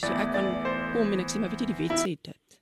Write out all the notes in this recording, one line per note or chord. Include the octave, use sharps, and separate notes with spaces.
E2 E3 A3 D5
D5
C5
E4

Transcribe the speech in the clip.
So ek kan kom en ek sê maar weet jy die wet sê dit.